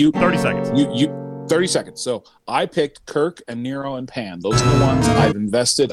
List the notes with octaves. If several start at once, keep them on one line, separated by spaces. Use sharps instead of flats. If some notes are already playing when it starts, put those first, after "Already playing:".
C#3 F#3 A#3 G4 A4 C#5
G1 B2 E6 G6 G#6
D#2 A2
A#3 D#4
A2 D3 D#3 A#3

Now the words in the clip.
you 30 seconds. you you 30 seconds. So I picked Kirk and Nero and Pan. Those are the ones I've invested.